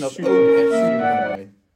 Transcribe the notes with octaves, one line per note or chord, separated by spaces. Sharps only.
C#4 A#4
A#3 E5
D5 F#5